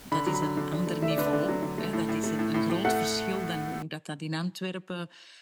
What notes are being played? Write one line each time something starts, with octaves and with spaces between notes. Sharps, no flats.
D3 B5
F#3
B5
D3
D3
D3
A3
A3 E5
D5
D3 B4
D5
D3
F#3
D3
A3
A2
A2
A3
A2
A2
A2
A3 F#5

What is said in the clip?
Dat is een ander niveau. Hè. Dat is een, een groot verschil dan hoe dat, dat in Antwerpen...